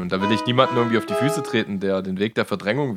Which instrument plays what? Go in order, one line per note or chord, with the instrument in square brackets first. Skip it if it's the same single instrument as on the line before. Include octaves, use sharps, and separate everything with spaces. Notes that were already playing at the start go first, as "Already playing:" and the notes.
[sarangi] D#4 [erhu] B4
[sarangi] E4 [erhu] B4
[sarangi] G#4 [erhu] E5